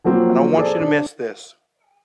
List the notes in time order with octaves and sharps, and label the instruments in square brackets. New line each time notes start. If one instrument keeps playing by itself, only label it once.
[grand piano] F3 F#3 A#3 C4
G#4 A4 C5 D5
D4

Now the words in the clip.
I don't want you to miss this.